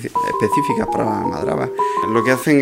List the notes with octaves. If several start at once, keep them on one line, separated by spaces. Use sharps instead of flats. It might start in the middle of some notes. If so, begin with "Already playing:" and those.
A#4 B5
G4 C6
G4 B5
A#4 A#5
F4 G#5
F4 A5
B4 A#5
G4
G4
G#4 B5
F4 C6
F4 C#6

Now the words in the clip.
específicas para las almadrabas. Lo que hacen